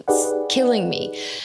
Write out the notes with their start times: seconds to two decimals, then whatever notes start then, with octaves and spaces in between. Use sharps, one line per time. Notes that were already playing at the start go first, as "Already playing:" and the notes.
0.08 D#4 G4 G#4 B4 D5 F#5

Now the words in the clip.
It's killing me.